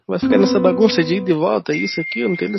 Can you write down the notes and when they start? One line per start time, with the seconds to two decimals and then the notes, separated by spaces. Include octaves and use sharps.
0.22 C4
0.30 B3
0.38 C4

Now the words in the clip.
Vai ficar nessa bagunça de ida e volta, isso, aqui, não entendeu?